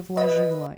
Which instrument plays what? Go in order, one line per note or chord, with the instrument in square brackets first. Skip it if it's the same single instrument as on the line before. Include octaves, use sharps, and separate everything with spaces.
[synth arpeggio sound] B4 D#5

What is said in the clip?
вложила.